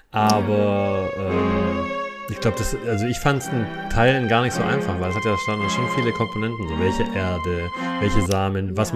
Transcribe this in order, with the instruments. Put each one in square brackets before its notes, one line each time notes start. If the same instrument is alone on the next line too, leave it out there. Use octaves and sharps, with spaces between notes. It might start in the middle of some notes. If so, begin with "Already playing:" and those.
[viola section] G3 A#3 C#4 A#4
C#5
F3 G#3 C4 C#5
G3 C4 C5
F5
E3 G3 C#4 G5
F3 G#3 C#4
C6
F3 G#3 C#4
G3 A#3 C#4 A#5
C6
F3 C4